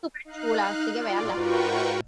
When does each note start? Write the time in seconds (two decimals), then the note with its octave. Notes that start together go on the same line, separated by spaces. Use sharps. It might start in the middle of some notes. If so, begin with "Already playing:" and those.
0.25 D#4 F5 F#6
0.92 F4 D5
1.33 F4 F#4 A#4 B4 G5 C#6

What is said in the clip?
súper chula, así que Ah, veanla. pues la voy a ver.